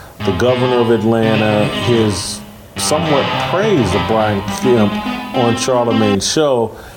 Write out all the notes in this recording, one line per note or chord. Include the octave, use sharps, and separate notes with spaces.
G#2
B2
C3
D3
C3
D3
G#3
G3
G#2
G2
F2
G2
G#2
B2
C3
D3
C3
F2
G2
G#2
G3
G#3
G#3
G#3
B3
C4
C4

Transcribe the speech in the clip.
the governor of Atlanta, his somewhat praise of Brian Kemp on Charlemagne's show